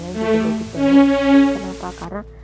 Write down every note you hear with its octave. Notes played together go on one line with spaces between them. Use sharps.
A3
C#4
C#4